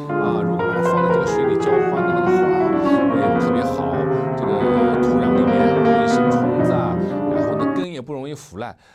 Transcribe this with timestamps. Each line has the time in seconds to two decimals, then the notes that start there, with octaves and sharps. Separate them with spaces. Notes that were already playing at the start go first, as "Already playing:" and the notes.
Already playing: D3
0.09 G#3 F4
0.27 F2
0.43 F2
0.59 F2 A#4
0.73 F2 B4
0.85 C5
0.93 F3 B4
1.09 D2 A#4
1.27 E3 G#4
1.43 E3 G4
1.60 A#1 G#4
1.66 G4
1.72 A#1 F#4
1.93 F#3 F4
2.10 E2 F4
2.26 F#3 F#4
2.43 E2 F#4
2.60 C2 E4
2.73 F#3 D4
2.85 C#4
2.93 A#2 C4
3.10 C#3 A#3
3.22 F2 A#3
3.35 B3
3.43 F1 C4
3.60 C#3
3.77 C#3
3.93 D#2
4.10 C3
4.27 C3
4.43 C2
4.60 D2 B3
4.76 D2 A#3
4.93 D2 B3
5.10 F1
5.23 G3 B3
5.35 C4
5.43 D#2 A#3
5.59 D#2 A#3
5.75 D#2 A3
5.85 A#3
5.93 D#2
6.10 B2 B3
6.26 F#1 C4
6.43 B2 D4
6.59 F2 D#4
6.77 F2
6.93 G3
7.10 C#3 D4
7.27 D#2
7.35 D#4
7.43 D#2
7.59 C#4